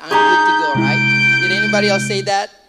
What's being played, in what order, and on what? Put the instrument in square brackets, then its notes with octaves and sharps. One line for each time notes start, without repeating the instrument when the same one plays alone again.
[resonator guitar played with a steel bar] D#4 G4 G#4 [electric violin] G6
[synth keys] C3 G#3 E4 [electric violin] G6 D7